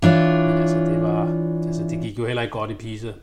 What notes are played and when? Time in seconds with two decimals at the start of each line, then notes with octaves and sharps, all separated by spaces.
0.02 E3 D4 F4 C#5